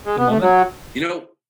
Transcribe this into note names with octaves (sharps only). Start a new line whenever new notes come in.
G#3
B3
A3
F#3